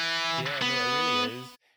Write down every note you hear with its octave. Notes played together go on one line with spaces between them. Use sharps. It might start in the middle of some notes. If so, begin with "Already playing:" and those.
Already playing: E3
B3